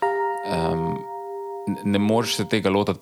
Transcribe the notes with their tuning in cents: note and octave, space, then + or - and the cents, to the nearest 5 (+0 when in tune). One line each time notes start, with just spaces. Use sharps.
G4 +25 F5 +5 A#5 +0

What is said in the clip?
um, Ne moreš se tega lotiti,